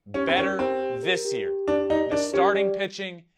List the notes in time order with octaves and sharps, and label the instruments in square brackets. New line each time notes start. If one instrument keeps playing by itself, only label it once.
[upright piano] C#4 [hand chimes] G4
[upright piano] C4
[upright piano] C#4 [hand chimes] A#4
[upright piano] C4 [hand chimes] G4
[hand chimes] G4
A#4
G4
G4
[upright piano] D4 [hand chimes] G4
[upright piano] D#4 [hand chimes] D5
[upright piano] D4 [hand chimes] A#4
[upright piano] C#4 [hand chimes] G4
[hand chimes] D5